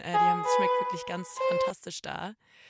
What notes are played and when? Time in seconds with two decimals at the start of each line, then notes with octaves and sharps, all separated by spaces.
0.14 G#4
0.45 B4
1.38 C5